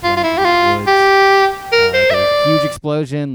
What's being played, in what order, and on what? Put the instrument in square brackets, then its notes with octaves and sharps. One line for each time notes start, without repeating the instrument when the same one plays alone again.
[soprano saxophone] F4
F4
E4
G4
F4
G4
A#4
C5
E5
D5